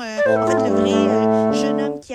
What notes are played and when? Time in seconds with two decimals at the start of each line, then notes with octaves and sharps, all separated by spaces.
0.17 D5
0.26 A2 C5
0.36 A4
0.47 F4
0.58 C4
0.68 G2 A3
0.90 A3
1.11 A2
1.52 D3